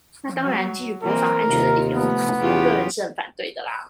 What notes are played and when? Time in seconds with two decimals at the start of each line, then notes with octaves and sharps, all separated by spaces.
0.43 F#3
1.03 E3 A#3 C4 A#4
1.47 D#2 C3 D#3 F4
1.94 F3 A3 B3
2.41 E2 C#4 F4 G4